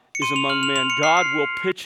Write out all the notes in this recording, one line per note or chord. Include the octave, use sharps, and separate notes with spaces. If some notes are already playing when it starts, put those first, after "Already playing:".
C#7
C6 D#7
F7
F6 F#7
F7
C6 F7
C#7
F6 C7
C7